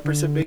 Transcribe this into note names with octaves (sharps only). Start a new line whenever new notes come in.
D3